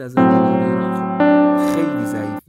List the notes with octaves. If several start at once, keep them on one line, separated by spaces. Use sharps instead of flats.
A2 F#3 C4
D4